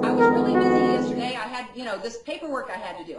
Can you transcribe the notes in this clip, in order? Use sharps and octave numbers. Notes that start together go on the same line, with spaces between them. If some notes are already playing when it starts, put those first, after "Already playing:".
Already playing: F2 D#3 G#3 B3
A#4
F#4